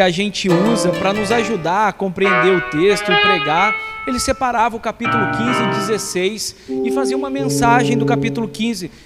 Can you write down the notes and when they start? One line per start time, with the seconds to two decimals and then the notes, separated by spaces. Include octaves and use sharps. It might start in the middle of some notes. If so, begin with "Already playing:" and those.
0.49 E3 F3 B3 C#4 D4
0.64 E4 C5
0.93 C#5 D5
1.14 A#2 G4 E5
1.30 D4 G4 G#4
2.24 B2
2.48 F#4
2.89 G#3
3.10 G#4
3.57 A4
5.04 C#2 A#2 D4 A#4 E5 G5
5.46 C3 D#3 G3 D#4 E4
6.69 C4 G4
7.39 C#3 A4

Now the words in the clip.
a gente usa para nos ajudar a compreender o texto e pregar, ele separava o capítulo 15 e 16 e fazia uma mensagem do capítulo 15.